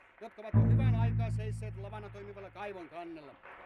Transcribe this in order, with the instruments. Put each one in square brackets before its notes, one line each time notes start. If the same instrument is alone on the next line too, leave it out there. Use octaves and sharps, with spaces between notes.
[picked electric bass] A1 A#2